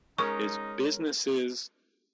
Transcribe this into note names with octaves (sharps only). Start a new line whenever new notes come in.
G#3 C#4 D#4 A#4 C#6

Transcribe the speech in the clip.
is businesses